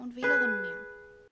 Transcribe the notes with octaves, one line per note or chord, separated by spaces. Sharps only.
G#4 B4